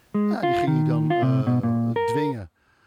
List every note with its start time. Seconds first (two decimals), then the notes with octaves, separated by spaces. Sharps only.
0.15 G#3
0.43 F4
0.67 D#3
1.10 F4
1.22 C3
1.47 B2
1.63 A#2
1.96 A#4